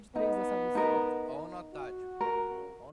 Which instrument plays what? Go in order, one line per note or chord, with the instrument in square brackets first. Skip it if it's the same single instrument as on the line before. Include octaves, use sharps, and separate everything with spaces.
[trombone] B3 [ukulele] D#4
[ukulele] D#4 A#4
[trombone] F#4
[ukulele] A#4